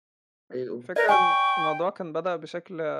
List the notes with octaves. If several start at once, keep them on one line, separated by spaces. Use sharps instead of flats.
A#4 B4 D5
G5 G#5 C#6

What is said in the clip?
إيه قُل. الفكرة الم الموضوع كان بدأ بشكل